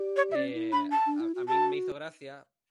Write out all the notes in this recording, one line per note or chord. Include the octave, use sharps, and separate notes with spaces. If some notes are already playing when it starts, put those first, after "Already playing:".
Already playing: G4
C#5
E5
C#4 D5
E4
D4 B5
A5
D4
E4
F#4
F#4 G4 A5